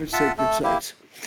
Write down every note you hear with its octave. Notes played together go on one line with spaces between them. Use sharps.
F4 E5 F#5 A5
A3 A4
A#3 E4 G4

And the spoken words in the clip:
its sacred sites.